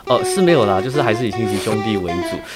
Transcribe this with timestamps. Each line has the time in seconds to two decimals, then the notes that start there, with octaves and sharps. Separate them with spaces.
0.07 G4
0.19 F#4
0.49 G4
0.57 F#4
0.94 F4
1.33 F#4
1.71 G4
2.08 F4
2.22 E4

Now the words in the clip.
哦，是没有啦，就是还是以新奇兄弟为主。